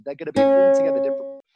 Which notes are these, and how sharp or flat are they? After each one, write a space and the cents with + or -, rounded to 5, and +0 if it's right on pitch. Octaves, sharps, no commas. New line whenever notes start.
C#4 -20